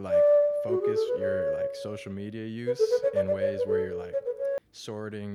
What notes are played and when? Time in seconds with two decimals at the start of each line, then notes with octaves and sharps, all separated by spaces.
0.09 D5
0.69 F#4
0.81 G#4
0.94 A4
1.07 B4
1.19 C#5
2.67 B4
2.79 A4
2.91 B4
3.03 C#5
3.15 D5
3.27 D5
3.40 C#5
3.58 B4
3.68 A4
4.13 C#5
4.26 B4
4.37 C#5